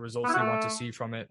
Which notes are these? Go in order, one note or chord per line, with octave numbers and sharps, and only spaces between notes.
B3
E4
F#4
A3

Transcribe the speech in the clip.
results they want to see from it?